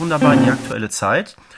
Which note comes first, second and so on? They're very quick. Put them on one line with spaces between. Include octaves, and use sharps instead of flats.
C4 C#3 A#2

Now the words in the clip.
wunderbar in die aktuelle Zeit.